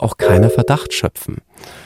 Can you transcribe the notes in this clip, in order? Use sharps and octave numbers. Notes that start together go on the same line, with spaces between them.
F#4 G#4 A4 C5 D#5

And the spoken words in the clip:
auch keiner Verdacht schöpfen.